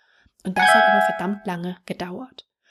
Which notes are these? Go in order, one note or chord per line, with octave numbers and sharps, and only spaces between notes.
E5 F#5 G#5 G6 G#6